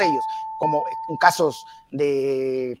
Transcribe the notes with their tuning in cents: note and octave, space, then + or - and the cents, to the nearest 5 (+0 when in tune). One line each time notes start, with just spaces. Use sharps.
A5 +0
A5 +25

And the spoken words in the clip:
ellos, como en casos de